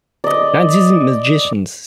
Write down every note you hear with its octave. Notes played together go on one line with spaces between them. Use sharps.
D5 D#5